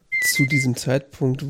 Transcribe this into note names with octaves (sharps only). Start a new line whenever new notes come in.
C7
B6
C7
C7